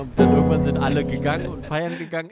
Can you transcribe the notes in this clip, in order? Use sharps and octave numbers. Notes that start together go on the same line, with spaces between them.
F2 C#3 G#3 B3 G#4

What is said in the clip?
Und dann irgendwann sind alle gegangen und feiern gegangen.